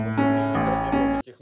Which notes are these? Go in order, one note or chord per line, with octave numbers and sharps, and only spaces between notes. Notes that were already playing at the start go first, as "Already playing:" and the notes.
Already playing: A2
C#4
A1
C#4